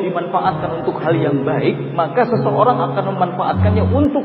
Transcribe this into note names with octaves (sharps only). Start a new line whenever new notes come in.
D#3
C#3
C#3
F#2